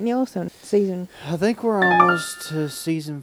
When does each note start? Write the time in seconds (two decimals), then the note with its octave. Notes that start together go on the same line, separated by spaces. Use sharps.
1.82 A6
1.91 G#5
2.00 D6
2.09 F6